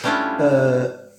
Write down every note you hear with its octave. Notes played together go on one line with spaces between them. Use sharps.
G3 A3 C#4 D4 E4 F4